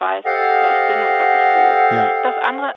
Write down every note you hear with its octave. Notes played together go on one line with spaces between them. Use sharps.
G4 A4 C5 D#5 F5 F#5